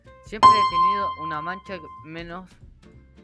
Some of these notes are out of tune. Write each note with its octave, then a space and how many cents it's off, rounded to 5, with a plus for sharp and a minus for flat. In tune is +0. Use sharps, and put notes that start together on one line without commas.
C6 -10